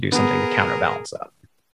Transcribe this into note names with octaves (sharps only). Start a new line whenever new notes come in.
B3 G#4 A#4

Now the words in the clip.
do something to counterbalance that.